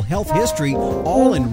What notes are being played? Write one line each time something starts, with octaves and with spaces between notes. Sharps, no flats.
D#4
C#2 C3 G3 A#3
C4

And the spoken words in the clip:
health history all in